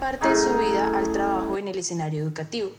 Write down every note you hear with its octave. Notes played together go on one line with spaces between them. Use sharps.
F#2 A2 D#4 G#4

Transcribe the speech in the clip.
parte de su vida al trabajo en el escenario educativo.